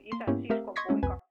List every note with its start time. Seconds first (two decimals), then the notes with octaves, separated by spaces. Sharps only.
0.12 A#3 C6
0.27 G#2 A#3 B3 C#4 E4 G4
0.50 A3 C4 G4 A#4 E5 F5
0.76 D#5 C6 C#6 G#6 A#6 B6
0.89 G#3 A3 C#4 E4
1.03 C2 F2 B4 G#5